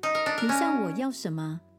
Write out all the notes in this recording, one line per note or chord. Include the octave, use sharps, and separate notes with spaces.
D#4
A#4
D4
A#4
C#4